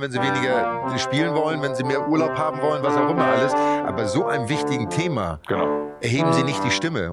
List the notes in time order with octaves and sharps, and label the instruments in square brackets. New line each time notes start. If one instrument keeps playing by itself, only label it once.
[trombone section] G2 G3
A#2 A#3
C3 C4
D3 D4
C3 C4
D3 D4
C3 C4
C3 C4
D3 D4
C3 C4
D3 D4
C3 C4
A#2 A#3
D2 D3
F2 F3
D2 D3
E2 E3
G2 G3